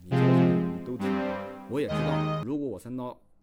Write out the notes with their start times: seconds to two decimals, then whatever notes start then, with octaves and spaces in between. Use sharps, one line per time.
0.10 C3 F3 G#3 C4
0.99 G2 G3 C4
1.88 D#2 D#3 G#3 D#5